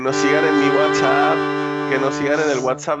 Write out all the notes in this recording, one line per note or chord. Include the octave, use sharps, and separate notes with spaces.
D3 G4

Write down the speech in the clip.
nos sigan en mi WhatsApp, que nos sigan en el WhatsApp